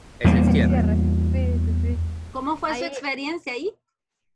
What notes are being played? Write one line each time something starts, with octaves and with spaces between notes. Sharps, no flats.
E2 G3 G#3 A#3